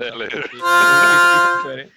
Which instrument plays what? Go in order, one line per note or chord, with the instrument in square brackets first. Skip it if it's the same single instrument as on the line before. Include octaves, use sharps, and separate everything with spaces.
[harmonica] F4 C5 F6